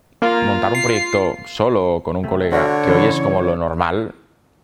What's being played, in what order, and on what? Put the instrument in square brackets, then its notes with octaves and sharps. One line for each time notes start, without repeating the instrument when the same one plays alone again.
[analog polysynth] A#3 [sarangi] F4
[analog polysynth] C7
[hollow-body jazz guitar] C3 A3
[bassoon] D3 [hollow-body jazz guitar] F#4 [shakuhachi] C#5
[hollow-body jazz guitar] C#3 E3